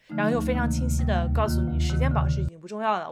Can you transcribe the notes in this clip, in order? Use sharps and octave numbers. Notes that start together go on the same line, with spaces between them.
D3 F3 A3 D#4
D2
C3 D#3 A#3
D2
C3 G3 A#3
D#2
D#3 A#3 F4
D2
C3 D#3
D3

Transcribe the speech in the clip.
然后又非常清晰的告诉你，时间宝石已经不重要了。